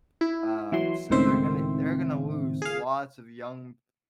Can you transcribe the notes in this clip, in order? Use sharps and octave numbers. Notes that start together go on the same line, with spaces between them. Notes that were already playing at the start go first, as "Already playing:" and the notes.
E4
E3 F#3 C6
C#2 A2 D#3 C4 C5 E5
G#4 F5